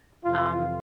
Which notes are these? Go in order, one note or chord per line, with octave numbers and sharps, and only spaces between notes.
F2 C3 E3 F4